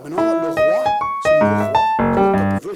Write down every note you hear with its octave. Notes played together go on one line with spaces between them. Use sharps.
E4
D#5
G#5
C#6
D#5
G#2
E5
A5
F#1
G3
G2